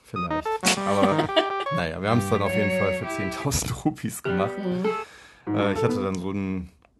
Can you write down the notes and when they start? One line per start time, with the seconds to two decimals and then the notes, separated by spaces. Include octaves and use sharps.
0.16 D#6
0.30 D#4
0.45 A4
0.63 F#3
0.77 G3
1.11 D#3
1.29 G4
1.50 G4
1.66 C#5
2.08 G2 G4
2.44 F#3 C#5
3.04 E4 G4
4.25 G3 B3 G4
4.84 A3 G#4 A4
5.47 G#2
5.59 G2
5.76 A4
5.89 B3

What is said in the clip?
Vielleicht. Aber naja, wir haben es dann auf jeden Fall für 10.000 Rupees gemacht. Mhm. Äh, ich hatte dann so einen